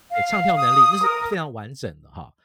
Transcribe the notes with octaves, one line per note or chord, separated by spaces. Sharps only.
F5
D#6
A#4